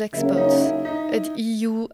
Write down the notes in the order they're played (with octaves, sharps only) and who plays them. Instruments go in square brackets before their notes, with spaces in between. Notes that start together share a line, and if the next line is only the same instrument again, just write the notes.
[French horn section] C#3 F#3 A#3 C#4 [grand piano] E4
[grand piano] D#4
E4
D#4